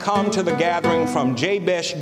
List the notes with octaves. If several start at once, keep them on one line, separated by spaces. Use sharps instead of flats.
A3
B3
B3